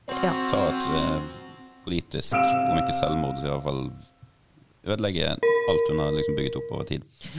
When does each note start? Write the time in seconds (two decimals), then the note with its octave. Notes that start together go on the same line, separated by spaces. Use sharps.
0.09 F3 C4 F#4
2.31 C3 F5 E6 D7 E7
5.43 A#4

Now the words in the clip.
ja. Ta et politisk, om ikke selvmord, så iallfall ødelegge alt hun har liksom bygget opp over tid.